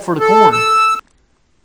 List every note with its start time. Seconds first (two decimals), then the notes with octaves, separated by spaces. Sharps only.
0.20 A4
0.53 E6